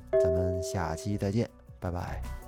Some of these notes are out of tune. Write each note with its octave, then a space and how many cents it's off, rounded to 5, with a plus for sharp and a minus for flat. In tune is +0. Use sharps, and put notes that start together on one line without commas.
G4 -10 E5 -40